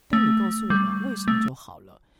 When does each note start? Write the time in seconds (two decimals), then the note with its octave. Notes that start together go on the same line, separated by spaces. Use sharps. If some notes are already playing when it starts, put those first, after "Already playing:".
0.13 A3
0.70 G3
1.28 A3